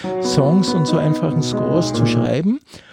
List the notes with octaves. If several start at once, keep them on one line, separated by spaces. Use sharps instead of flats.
F#3
B3
B3
B3
D#4
D#4
B2
G#3
B1
A#2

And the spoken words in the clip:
Songs und so einfachen Scores zu schreiben.